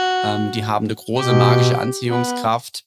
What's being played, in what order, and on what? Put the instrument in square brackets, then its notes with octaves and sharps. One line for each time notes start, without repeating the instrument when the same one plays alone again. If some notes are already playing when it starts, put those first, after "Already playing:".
Already playing: [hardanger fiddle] F#4
[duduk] B2 [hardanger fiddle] G4
[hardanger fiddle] B3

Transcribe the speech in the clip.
ähm, die haben eine große magische Anziehungskraft.